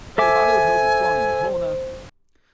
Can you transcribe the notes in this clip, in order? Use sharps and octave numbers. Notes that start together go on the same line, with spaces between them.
A4 C5 E5 G#5 D6